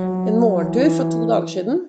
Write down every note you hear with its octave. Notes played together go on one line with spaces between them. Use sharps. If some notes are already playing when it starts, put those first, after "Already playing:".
Already playing: F#3
E3